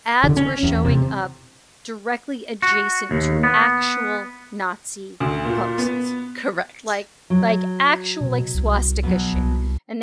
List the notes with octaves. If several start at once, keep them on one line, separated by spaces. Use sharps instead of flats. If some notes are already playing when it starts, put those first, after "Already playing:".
D3
C#4
E2
C3
F#4
D#2
B3
D2
A#2
B3
F#3
B2
C2
B2 F#3
C2